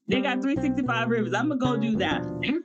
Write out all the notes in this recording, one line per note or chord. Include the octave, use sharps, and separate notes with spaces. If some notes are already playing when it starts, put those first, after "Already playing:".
G3 C4
B1 C4
B2 B3
C#3 C#4
G1 F#2 B3
D#1 B2 F3 D4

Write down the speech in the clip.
They got 365 rivers. I'm gonna go do that. Hmm?